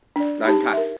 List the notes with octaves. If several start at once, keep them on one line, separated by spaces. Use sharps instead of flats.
D4 D5
D#4 G4 A5
A#4 E5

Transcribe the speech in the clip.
那你看，